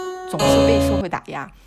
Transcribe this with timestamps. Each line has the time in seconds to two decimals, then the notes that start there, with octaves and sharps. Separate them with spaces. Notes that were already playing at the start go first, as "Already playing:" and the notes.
Already playing: F#4
0.39 E2 C#3 G#3 G#4